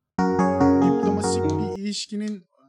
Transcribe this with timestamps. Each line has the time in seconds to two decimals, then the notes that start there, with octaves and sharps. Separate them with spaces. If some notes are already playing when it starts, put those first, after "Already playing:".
0.18 F#2 F#4 A#4
0.39 F#2 G#4 C#5
0.60 C#3 F#4 A#4
0.82 A#3 G#4
1.03 F#2 G#4
1.24 F#2 F#4 A#4
1.44 D#3